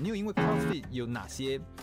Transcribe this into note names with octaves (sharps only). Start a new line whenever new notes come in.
D#2 C#3 E3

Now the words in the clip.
你有因为 CrossFit 有哪些